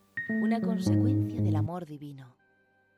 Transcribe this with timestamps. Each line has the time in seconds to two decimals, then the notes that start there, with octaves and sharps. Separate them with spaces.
0.17 A#6
0.29 A3
0.63 F#3
0.86 G#2
1.38 G#2